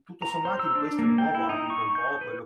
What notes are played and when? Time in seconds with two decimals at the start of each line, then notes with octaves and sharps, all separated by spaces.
0.22 A#5
0.45 C5
0.59 E6
0.75 D4
0.99 A#3
1.18 G5
1.35 E4
1.49 D#4
1.70 C#6
1.95 G6
2.21 B4